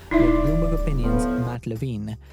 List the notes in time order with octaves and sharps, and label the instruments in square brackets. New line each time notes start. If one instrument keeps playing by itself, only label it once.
[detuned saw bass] D1 [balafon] D#4 E4 E5 [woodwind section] D5
[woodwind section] A2 F3 [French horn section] B3